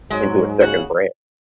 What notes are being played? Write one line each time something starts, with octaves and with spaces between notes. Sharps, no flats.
G#2 F#3 G#3
D#2 C#3 F#4 F#5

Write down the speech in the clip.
into a second brand.